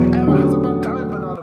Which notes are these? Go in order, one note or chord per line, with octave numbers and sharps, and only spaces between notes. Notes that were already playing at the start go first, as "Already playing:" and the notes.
Already playing: E2 B2 F#3 B3
D3 F#3 A3 C#4 G4